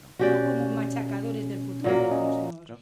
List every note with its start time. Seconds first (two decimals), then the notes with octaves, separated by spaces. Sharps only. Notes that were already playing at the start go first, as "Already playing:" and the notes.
0.19 B2 C#4 F#4 G4 D5
1.84 A#2 F#3 A#3
2.11 C#4 D#5